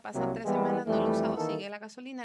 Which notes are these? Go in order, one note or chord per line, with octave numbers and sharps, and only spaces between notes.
C2 C3 F#3 A#3
E3 G3 G#3 A#3 B3 E4
F2 E3 G3 A3
D#3 E3 A#3 A4